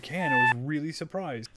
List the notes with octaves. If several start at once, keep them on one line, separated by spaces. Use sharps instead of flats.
A5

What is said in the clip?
can. I was really surprised.